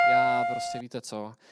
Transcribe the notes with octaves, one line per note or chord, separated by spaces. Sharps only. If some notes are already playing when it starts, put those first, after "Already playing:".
Already playing: F5